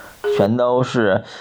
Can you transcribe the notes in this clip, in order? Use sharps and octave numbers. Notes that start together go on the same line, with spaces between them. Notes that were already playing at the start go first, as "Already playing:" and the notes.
G#4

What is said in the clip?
全都是，